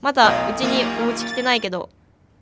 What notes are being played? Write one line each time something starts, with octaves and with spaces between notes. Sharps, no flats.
B1 A2 D#5
D#2 A#3 C#4 F4
A6